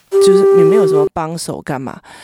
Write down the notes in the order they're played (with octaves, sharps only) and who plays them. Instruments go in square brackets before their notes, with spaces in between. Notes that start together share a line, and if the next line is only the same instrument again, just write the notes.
[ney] G4